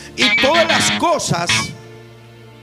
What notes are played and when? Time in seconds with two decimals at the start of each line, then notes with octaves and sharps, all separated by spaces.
0.23 G#3
0.39 A2
0.55 A2
0.70 G#2
1.50 A2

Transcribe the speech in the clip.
y todas las cosas